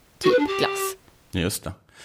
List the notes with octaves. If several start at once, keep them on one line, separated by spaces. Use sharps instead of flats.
F#4
B4
D4
G4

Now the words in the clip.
Typ glass. Just det.